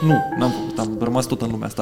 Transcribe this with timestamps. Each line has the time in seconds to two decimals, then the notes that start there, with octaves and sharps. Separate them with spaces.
0.10 C5 G5 G6
0.31 E4 G#5 G#6
0.53 E4
0.74 E4
0.96 C5
1.16 C5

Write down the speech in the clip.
Nu, n-am făcut, am rămas tot în lumea asta.